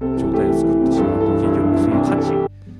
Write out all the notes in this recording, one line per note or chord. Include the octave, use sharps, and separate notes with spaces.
C3 A4
E3 A4
A3 G4
E3
E3
C3
G4
G2 A4
E3
A4
G2
G2 E4
G2 D4
E4
G2 D4
C2 D4
E3 E4
A4
G4